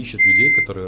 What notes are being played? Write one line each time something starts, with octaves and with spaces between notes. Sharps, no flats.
C7